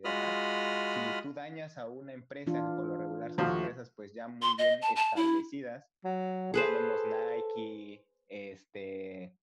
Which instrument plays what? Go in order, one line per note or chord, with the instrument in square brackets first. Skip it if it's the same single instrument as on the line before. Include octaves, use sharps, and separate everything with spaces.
[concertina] G#3 F4 F#4 B5 D#6 F6
[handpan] E3 D4 F4
[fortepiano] D#2 F3 [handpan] A3 F#4
[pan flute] C6
D#5
A5
A5
E4
[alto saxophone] F#3
[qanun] G#4 B4 C5 [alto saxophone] A4